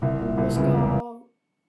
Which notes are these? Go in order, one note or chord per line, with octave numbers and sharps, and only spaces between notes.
C2 C3
A#2
C2 C3
C#2 C#3
E2 E3